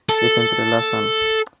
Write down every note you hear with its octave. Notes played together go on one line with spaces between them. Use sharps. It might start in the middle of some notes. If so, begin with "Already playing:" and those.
A4